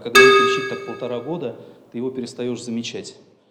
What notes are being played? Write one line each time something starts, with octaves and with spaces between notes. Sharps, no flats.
G4 D#6 G#6 C#7